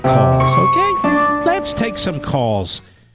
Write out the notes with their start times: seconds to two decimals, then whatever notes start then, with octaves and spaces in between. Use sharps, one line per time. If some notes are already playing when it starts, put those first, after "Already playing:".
0.04 C3
0.40 C#6
1.04 D4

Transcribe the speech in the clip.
calls, okay? Let's take some calls.